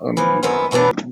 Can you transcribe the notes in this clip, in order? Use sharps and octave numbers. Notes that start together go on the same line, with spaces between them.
E3 F3
F#2 D#3 B3 E4 C5
F#2 B2 E3 B3 D4